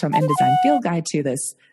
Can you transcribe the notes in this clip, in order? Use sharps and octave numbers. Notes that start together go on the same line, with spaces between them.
A5
C5
C6
F#5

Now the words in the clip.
from InDesign Field Guide to this